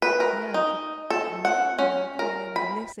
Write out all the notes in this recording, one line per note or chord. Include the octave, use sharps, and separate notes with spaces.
B4
A#4
D#4
A4
F#5
C#4
A#4
B5